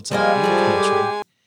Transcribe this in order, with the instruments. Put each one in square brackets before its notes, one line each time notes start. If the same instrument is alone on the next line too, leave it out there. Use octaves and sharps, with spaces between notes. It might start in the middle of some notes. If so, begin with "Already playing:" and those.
[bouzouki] F3 A#3 D#5 [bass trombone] G3 [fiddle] G#3 G#5
[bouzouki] A2 G#4 [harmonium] F3
[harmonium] G4